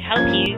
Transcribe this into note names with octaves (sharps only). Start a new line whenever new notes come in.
F3 A#3 C#4 G#6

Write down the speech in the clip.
help you